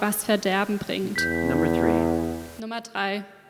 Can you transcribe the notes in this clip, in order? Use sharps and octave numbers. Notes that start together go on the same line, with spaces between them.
E2 G6 B6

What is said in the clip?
was Verderben bringt. Number three, Nummer drei.